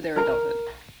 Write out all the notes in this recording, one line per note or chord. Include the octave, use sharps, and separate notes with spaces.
A#4 A#5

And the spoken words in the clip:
their adulthood.